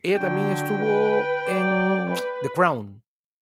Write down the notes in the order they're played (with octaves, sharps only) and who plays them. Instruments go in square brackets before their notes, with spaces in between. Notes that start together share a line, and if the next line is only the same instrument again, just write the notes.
[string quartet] D3 F#3 [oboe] G5
[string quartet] B4
D5
B4